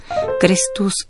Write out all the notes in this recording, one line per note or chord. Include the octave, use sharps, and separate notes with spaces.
F5
D#5
A4
C5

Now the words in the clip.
Kristus